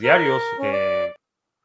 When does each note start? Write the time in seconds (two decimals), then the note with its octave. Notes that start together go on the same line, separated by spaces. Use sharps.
0.04 A#4
0.58 C#4
0.72 D5